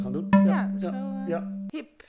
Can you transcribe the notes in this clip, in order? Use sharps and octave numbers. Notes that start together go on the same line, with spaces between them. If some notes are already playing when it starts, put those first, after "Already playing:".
Already playing: G3
G3